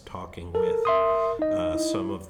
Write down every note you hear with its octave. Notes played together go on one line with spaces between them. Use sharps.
A4 A#4
E5 C6 D#6
D#4 D#5
E4